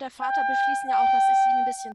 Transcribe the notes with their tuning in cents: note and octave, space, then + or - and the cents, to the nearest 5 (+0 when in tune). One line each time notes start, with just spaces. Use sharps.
G5 +25
G5 -15